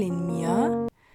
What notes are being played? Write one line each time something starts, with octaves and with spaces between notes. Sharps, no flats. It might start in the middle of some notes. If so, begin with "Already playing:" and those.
Already playing: F#2 C#3 F#4
C#4
A#3
F#2 C#3 A#3